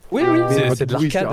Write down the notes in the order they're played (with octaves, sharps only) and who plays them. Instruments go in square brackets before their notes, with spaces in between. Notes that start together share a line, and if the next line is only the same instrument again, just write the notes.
[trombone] B2 [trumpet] G4